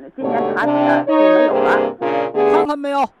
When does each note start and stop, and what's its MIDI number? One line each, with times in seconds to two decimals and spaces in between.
0.21 0.55 44
0.21 0.55 47
0.21 0.55 50
0.21 0.55 57
0.21 0.55 67
0.21 0.55 73
0.62 0.97 48
0.62 0.97 62
1.08 1.47 63
1.08 1.47 73
1.49 1.87 43
1.49 1.87 48
1.49 1.87 58
1.49 1.87 60
1.49 1.87 68
1.49 1.87 72
2.00 2.24 46
2.00 2.24 49
2.00 2.24 58
2.00 2.24 62
2.00 2.24 65
2.33 2.62 50
2.33 2.62 57
2.33 2.62 59
2.33 2.62 67
2.33 2.62 68